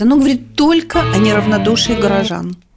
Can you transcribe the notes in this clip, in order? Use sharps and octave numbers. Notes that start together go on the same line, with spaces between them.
A2
D#2 A#2 A4 C#5 D#6
G2 F5 C6
C#2 A3 E4 A#4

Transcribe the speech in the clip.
Оно говорит только о неравнодушии горожан.